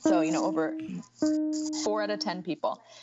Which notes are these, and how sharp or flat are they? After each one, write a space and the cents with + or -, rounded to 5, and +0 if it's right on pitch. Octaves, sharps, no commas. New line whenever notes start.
D#4 +30
D#4 -20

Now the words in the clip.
So, you know, over four out of 10 people.